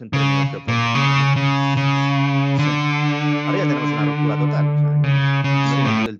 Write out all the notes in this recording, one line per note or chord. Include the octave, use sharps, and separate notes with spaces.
C#3
A#2
C#3
C#3
C#3
D3
C#3
C#3
A2